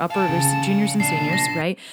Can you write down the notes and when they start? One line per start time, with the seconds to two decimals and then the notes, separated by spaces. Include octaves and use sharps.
0.10 F5 G#5 A5
0.29 C#3
1.00 A#2 D4 A5 C7
1.33 A#6